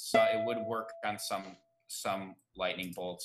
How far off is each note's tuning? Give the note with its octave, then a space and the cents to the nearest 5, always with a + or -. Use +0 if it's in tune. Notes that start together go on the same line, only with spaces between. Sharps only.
E5 +25